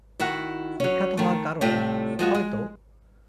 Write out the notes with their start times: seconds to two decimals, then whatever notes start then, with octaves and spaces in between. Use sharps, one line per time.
0.20 D#3 E4 F#4 F#5
0.80 F#3 C#4
1.17 D#3 A3
1.61 A2 C3 G3 A3 F4 G5
2.19 F3 G#3 F#4 G#4
2.35 G#3